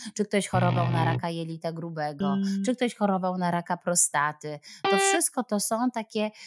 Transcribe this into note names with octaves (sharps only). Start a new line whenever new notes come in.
B1
G3
G4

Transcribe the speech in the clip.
czy ktoś chorował na raka jelita grubego, czy ktoś chorował na raka prostaty. To wszystko to są takie,